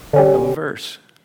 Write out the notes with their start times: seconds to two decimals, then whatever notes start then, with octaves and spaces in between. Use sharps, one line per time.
0.13 D3
0.16 C#4
0.19 G3